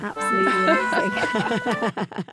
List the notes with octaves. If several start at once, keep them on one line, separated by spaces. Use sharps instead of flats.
D3 G3 C4 A4
D3 G3 C4
C5
B2 A3 C4 B4
B2 A3 C4 B4
D3 A3 C4 B4
D3 A3 C4 D5